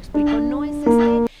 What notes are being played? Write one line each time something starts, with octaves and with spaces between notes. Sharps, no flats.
D4
A#3